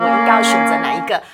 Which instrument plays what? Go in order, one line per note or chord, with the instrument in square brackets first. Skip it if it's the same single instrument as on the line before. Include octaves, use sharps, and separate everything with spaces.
[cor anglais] A#3 [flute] C#4